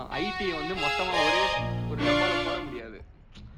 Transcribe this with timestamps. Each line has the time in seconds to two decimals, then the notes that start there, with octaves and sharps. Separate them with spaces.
0.14 F#4
0.76 G#4 F5 E6
1.11 C5 D5 D#5 G#5 A#5 C6
1.56 A#1
2.01 D4 F4 D5 F5 C#6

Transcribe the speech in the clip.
ஐடியை வந்து மொத்தமா ஒரே ஒரு டப்பால போட முடியாது.